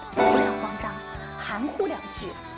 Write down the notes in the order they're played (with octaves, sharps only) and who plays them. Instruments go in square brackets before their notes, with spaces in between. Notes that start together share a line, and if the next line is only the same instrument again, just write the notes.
[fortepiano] G3 A3 D4 B4 F#5 A5